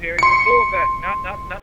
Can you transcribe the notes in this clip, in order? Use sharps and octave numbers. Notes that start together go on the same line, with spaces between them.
C6 C#7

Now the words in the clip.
Harry. The fullback, not not not